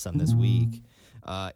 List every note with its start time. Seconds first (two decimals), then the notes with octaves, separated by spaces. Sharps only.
0.15 D3
0.21 D#3
0.28 A#2